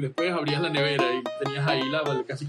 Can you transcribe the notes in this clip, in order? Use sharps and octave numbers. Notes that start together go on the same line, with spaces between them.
D#5
G#4
C#4
F4
D#5
G#4
E3
C5
A4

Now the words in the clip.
después abrías la nevera y tenías ahí la, casi